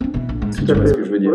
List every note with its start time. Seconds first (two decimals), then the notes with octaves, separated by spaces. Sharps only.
0.01 C4 D4
0.14 B2 E3
0.29 A#1
0.42 G#2
0.57 G2 C#3
0.74 G1 C#4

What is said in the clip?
Si tu vois ce que je veux dire.